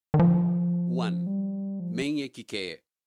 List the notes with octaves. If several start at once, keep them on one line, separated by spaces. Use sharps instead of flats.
D#3
F3
G3
F3